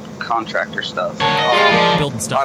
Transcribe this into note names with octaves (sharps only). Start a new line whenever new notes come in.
D3 A#4 C#5 F#5 A5
D#5
G3 G#3 F4
F3 G#3 A#4 D5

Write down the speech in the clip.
contractor stuff. Um, yeah, building a stuff.